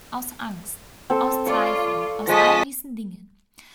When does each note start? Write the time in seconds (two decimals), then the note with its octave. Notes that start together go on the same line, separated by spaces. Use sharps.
1.10 C4 A4
1.47 F4 C#5 D5
2.27 F3 G#3 D#5 A5 C#6 B6